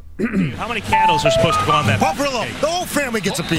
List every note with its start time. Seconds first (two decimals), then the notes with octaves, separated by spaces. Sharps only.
0.93 A5
1.25 E5
1.50 D#6
1.70 D6
1.85 G#2
2.01 G5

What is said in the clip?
How many candles are supposed to go on that? Paul Perillo, the whole family gets a piece.